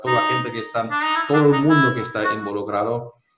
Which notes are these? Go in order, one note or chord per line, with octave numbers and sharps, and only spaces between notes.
D#4
D4
D#4
E4
D4
D#4
E4
F#4